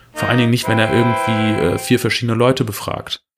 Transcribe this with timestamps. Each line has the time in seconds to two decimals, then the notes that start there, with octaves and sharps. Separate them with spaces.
0.16 A#3 D#4
0.64 E4 B4 C5 G5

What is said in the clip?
Vor allen Dingen nicht, wenn er irgendwie äh, vier verschiedene Leute befragt.